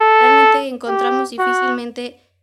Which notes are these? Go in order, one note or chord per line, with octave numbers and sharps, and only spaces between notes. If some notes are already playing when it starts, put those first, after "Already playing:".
Already playing: A4
G4
F#4